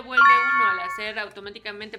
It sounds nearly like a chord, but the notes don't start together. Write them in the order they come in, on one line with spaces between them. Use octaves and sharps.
F6 C#6 A6 C#7